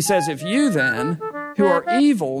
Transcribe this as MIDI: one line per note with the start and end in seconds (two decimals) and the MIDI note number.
0.07 0.27 80
0.40 0.75 75
0.78 0.91 90
0.96 1.10 69
1.20 1.32 69
1.32 1.55 62
1.57 1.77 61
1.86 1.97 65